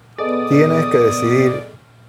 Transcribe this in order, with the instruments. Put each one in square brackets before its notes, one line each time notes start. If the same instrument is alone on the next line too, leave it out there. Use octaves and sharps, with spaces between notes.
[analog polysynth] B3 [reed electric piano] G#4 A4 D#5 [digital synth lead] D5 [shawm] D#6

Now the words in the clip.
Tienes que decidir